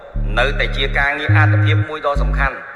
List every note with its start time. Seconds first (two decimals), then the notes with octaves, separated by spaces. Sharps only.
0.15 D1
1.29 G#2
2.15 G1